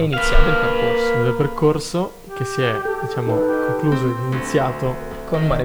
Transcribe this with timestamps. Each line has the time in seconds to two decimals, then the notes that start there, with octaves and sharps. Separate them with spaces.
0.13 A#3 B4 F5
2.25 G4
2.85 A4
3.27 D#4 A4 B4
3.43 G4
3.92 C4
4.32 D2
5.34 D#3